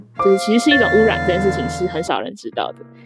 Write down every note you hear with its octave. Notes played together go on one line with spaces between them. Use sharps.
C5 F5 D6
E2 D3 C#5 A6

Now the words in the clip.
就是其实是一种污染，这件事情是很少人知道的。